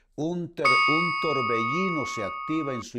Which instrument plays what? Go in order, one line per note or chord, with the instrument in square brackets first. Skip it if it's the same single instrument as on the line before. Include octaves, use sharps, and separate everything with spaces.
[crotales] C#6 D#6 C#7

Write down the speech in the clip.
un, un torbellino se activa en su